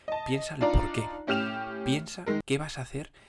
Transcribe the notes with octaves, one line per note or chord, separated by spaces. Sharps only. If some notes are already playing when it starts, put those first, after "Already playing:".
D#5 A5
D4 D#4 F4 D5 A#5
A2 C#4 G4 F6 E7 F7
D#3 G#3 A#4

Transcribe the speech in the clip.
piensa el por qué. Piensa qué vas a hacer